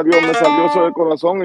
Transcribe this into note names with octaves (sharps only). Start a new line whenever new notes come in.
D#4
B3
A#3
D4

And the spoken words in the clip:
a Dios me salió eso del corazón